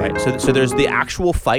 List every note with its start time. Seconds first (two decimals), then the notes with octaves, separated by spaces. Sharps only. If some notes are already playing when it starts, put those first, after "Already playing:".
Already playing: F#2 D#3 G#3
0.15 C5
0.43 B2 G3
0.71 G#4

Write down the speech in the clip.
Right. So, th- so there's the actual fight.